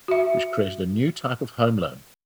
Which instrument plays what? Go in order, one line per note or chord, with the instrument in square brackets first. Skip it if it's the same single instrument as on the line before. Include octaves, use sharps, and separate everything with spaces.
[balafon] F#4 E5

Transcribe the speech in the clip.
which created a new type of home loan